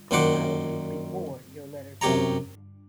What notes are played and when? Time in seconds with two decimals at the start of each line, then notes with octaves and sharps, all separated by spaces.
0.11 F#2 A#2 D#3 C5 F#5 D6
2.01 F#2 C3 G4 C#5 A#5